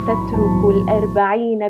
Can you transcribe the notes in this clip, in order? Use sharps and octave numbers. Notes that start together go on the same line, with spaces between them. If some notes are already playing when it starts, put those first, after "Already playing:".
Already playing: B1 A2 E3 C#6
B5
B1 A2 E3 A5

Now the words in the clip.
تترك الأربعين